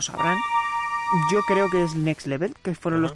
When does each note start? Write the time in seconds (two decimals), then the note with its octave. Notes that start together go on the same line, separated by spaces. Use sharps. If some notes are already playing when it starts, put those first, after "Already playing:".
0.17 A#5 D6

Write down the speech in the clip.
sabrán. Yo creo que es Next Level, que fueron los Ajá.